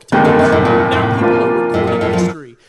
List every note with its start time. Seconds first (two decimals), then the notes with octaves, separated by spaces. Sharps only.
0.12 F1 D#2 D3 D#3 G3
0.25 D3
0.39 C3
0.52 A2
0.65 A#2
0.92 A2
1.20 A#2 F3 A#3 D4 F4
1.74 A2
1.87 A#2
2.01 A2
2.13 F3